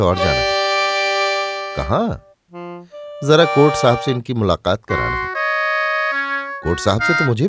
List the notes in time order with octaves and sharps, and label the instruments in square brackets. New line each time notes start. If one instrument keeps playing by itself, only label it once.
[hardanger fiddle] G4 D5
[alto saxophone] F3
D5
[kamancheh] A#4 D5 [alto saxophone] G5
[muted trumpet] F#4 [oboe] C6
[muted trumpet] C#5 [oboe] D#5
[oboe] C#4
F#4
[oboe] D#4 [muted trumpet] F5